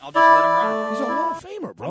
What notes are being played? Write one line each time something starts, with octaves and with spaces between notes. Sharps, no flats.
E4 D5
E4
A3
A3
E4